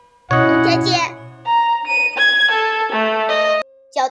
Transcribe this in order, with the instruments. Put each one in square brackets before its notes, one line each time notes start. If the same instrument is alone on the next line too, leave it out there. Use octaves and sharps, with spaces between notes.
[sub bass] B2 [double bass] C#4 E4 [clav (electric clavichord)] C#5 D#5 [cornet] F#5
[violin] A#5
D#7
G#6
A4
A3
D#5